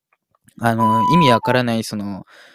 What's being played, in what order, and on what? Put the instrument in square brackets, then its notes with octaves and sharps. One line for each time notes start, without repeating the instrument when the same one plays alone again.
[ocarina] B5
A5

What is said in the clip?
あの、意味わからない、その、